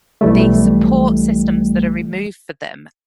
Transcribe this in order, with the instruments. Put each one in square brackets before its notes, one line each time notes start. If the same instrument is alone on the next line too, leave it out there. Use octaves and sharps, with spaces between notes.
[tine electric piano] B1 E3 G3 A3